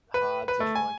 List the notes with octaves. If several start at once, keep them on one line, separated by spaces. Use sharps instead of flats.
B4
B4
A3
G#5